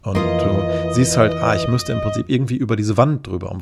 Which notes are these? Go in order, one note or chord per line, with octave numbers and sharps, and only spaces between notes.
F2 E3 A#3 F4 D#5